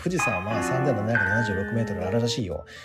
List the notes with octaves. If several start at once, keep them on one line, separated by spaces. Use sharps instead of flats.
G#5 C6 D#6
F3 C4 D4 F#4
G#3 A5 F#6 G6
A#4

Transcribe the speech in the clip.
富士山は3776メートルあるらしいよ。